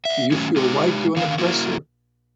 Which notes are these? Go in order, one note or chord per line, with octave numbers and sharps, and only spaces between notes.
D5 E5
D#3 F#3 A3 C#4
G#3 D#4 G4
D3 D#3 F5
A#3 E4 F#4 A#4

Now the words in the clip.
If you're white, you're an oppressor